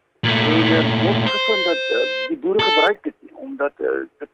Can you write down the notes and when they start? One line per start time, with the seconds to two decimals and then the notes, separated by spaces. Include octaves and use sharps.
0.24 A#2 A3
1.26 C5
2.59 A4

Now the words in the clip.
En um, ons het gevind dat uh, die boere gebruik dit nie omdat uh, dit